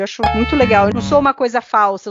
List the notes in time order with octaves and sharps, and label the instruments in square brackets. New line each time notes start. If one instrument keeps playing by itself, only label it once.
[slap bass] D2 [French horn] A4 [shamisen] F5 G#5
[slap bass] D#1 G3 A#3 [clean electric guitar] G2
[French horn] C#3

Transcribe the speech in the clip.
Eu acho muito legal. Não sou uma coisa falsa.